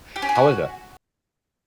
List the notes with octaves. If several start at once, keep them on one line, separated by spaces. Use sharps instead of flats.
G4
C#4
G#4
F#4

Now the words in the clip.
However,